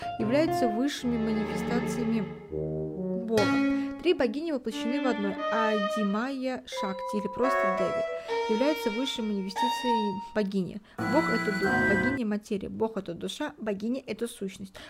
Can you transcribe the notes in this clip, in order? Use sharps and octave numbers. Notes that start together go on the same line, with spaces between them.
F5
C3
F4
D#2 F#3 G#4 A4
D#2
F#3
C#4
D4
D#5
C5 B5
F#4 C#5 E5
B4 D5 E5
A#4
A#5
A#1 E4 F#6
G#1 D2 B2 B4 G6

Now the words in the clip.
являются высшими манифестациями Бога. Три богини воплощены в одной, а Димая Шакти, или просто Деви, являются высшей манифестацией богини. Бог– это дух, богиня– материя, Бог– это душа, богиня– это сущность.